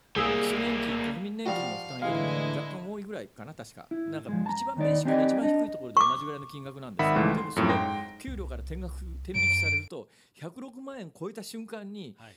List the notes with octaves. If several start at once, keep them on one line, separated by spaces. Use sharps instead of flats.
C2 G3 A#3 G#4 E6
F3 G3 F#4 F5
A2 D3 E3 G#3 E4 F5
E4
F3 G#3
A5 A#5
D#2 D#3 D#4 D5
C4 C#4 D#4 G4 D5 D#5
D4 D#5
C#6 D6
G#1 D#3 E5 F#5 B5
C#2 G#2 E3 A3
C6
F#2 A2 F3 C4
G#2 G5 C6 A#6
C2
F#2 D7